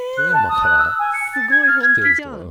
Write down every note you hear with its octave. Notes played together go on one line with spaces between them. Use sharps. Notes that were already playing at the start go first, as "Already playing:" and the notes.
F#6
A5
D#6
F#6
E6
G#5
C#7
A6
G#6
F6
G#6
B6